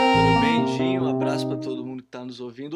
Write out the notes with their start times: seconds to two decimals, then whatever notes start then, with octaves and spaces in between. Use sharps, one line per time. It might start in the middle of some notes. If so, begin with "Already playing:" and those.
Already playing: C4 A#4
0.14 A1
0.36 A#3
0.58 C3
0.79 C3
1.00 C3
1.22 D#4